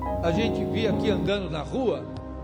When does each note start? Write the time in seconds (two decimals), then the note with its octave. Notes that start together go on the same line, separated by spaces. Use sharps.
0.02 B5
0.06 F#2 D#5 G#5
0.24 D#5 G#5
0.33 D#3 G#3 C#4
0.43 F#4
0.61 F#2
0.89 D#3 G#3 C#4